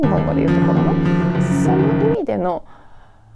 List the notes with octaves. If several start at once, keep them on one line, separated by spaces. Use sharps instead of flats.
D#2
D#2
C#3
F3
D#2
D#2
C#3
F3
F#1
F#1
F#2
D#3
F#1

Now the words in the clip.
日本語で言うところの。その意味での